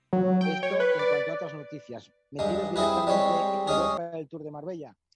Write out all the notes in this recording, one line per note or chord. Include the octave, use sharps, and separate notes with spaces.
F#3
G5
C#5
B4
D5
G2 G#3
C4 E4 G#4 B4
G3 G#3 C4 C#5
G#3 C#4 G#4